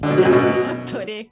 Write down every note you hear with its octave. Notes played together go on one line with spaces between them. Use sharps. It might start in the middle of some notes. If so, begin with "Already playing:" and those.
D3
B2
F#3
F#2
B2